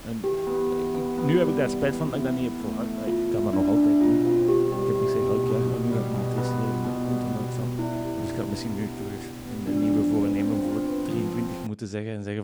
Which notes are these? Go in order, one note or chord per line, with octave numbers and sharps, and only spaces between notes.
E3 G4
B3
E3
B3
B3
G3
E3
B3
E4
E4
A3
E5
E4 F4
E5
D4 E4
D4 E5
B2 F4
C4 F4
G3 G4
G3 G4
E4 G4
B2
B2
B2
G3
B2
B3
F4
B2
G3
B2
B3
E4 D5
G4
D4
B3
G4
G4
G4
B3
F3 D4
F3
B4
C4
F4
B4
F3
C4